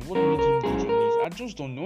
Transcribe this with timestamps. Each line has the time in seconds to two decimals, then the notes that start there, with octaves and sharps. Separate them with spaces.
0.15 G#2 F#3 C#4 E4 A#4
0.39 A#4
0.64 G#2 F#3 C#4 E4 G#4
0.89 A#4